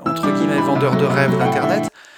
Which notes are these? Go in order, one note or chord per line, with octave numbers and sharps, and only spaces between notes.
E3 E6
G3 D4 D6
E3
G3 D4 B5
C3
F#3 A3
C3
F#3 A3
F#5
A2 G5
F#5
E3 A3 D4 E5
F#5